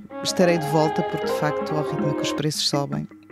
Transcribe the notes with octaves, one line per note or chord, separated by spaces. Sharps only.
C#4
D#5
G#4 F5
G5
G#5
G5
D#5
A#4
C4 C5
G#4
C#4
G4
D#4 F4
C5
C#5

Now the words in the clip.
estarei de volta, porque de facto, ao ritmo que os preços sobem,